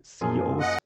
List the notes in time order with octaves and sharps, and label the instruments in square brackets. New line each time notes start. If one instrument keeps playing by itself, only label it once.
[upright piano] F#2 F3 A#3 F4 G#4
[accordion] D#5 F#5